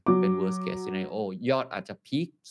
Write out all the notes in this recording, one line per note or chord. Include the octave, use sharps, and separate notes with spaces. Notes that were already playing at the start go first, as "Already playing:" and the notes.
F#3 D6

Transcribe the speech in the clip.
เป็น worst case scenario ยอดอาจจะพีค